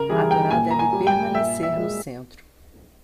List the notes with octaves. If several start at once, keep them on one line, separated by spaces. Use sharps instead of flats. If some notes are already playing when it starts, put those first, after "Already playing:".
Already playing: C#3 A#4
E3 G3 G#4
G5
A#2 G#5
A#5
G#5
G3
G5
A#2 E5
E5
G#3